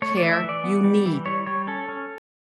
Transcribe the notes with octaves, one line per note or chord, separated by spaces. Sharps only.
A3 C#5
D5
E3
E5
E3 D5
B3
G3
E3
G3 C#5
G3 C#5
C#4 A4
C#4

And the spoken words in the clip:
care you need